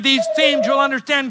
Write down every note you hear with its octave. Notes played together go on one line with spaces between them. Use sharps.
E5
D#5
C#5
D#5
E5
D#5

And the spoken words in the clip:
these themes, you'll understand